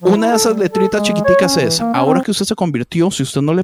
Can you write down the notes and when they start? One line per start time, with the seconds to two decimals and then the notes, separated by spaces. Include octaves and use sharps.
0.01 F3
0.16 E4
0.31 A4
0.47 G3
0.71 A4
0.93 G#3
1.25 C#5
1.42 C#4
1.60 E3
1.80 A#3
1.94 C#4
2.05 C4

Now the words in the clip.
Una de esas letritas chiquiticas es, ahora que usted se convirtió, si usted no le